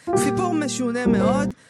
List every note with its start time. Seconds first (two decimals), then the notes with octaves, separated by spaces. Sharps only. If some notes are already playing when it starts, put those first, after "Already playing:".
0.07 F4
0.13 A#2 G3 A#3 G4
1.05 C2 A#2 G3 A#4
1.21 C5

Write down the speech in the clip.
סיפור משונה מאוד,